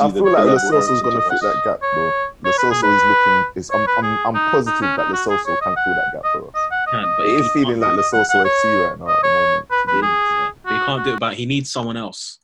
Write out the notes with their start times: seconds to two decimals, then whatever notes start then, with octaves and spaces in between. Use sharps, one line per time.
0.25 C#5
0.35 D#5
0.46 D#5
0.56 F#5
0.72 D#5
0.87 D#5
1.03 D#5
1.19 D#5
1.30 F#5
1.42 D#5
1.82 C#5
2.45 C#5
2.58 B4
2.71 G#4
2.83 B4
3.71 C#5
3.87 B4
4.03 G#4
4.35 D#4
4.66 D#4
4.82 C#4
4.97 D#4
5.13 F#4
5.30 G#4
5.46 C#5
5.61 D#5
5.76 F#5
6.24 D#5
6.55 D#5
6.71 F#5
6.87 D#5
7.03 D#5
7.82 D#5
7.97 D#5
8.13 F#5
8.30 F#5
8.45 C#5
9.08 D#5
9.23 C#5
9.71 B4
9.87 B4
10.03 G#4
10.66 F#4
10.97 F#4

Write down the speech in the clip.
I the- feel like level Lo Celso's Eriksen gonna fit that gap though. Lo Celso is looking. Is I'm I'm I'm positive that Lo Celso can fill that gap for us. Can, but it is feeling like. Lo Celso FC right now at the moment. To be Yeah, yeah. But he can't do it. But he needs someone else.